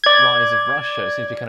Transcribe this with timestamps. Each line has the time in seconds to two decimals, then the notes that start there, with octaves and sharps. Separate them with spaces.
0.04 D5 G#6